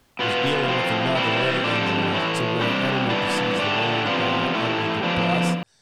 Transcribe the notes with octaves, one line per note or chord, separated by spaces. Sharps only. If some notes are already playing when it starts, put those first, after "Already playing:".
B2 B3 F4
A2 F3 C4
E3 G3 C4 E4
F2 D3 G3 D4
A2 E3 A3
C3 G3 D4 G4
G2 E3 B3 D4
D3 A3 D4 G4
E2 C3 F3 B3 F4
E3 A3 E4 G4
D3 F3 B3 D4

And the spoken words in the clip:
was dealing with another leg injury to where Edelman proceeds to roll the guy under the bus